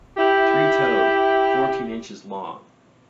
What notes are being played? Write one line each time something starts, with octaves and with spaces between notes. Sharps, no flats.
E4 G4